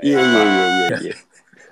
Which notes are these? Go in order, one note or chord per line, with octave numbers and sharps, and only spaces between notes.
A3 C4 E4 F#5
F#5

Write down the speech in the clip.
いえいまあえいえいえいえ。